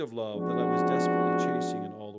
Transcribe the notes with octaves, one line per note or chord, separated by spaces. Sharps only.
F3 G#3 B3 C4 D4 F#4